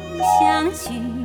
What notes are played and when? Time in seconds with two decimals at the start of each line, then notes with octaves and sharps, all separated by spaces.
0.20 F#5
0.23 A#5
0.26 G#5